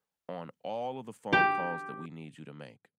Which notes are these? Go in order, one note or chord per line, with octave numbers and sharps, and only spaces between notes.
G4